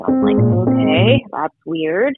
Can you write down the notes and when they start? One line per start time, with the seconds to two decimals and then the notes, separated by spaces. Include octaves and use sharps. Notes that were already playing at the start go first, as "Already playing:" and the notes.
0.08 C4
0.22 G#3
0.38 A#2
0.53 A#2
0.67 C4
0.82 G#3
0.97 A#2